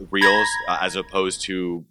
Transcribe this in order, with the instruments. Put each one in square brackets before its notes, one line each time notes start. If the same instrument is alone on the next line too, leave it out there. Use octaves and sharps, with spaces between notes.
[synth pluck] A#5 B5 G#6 A#6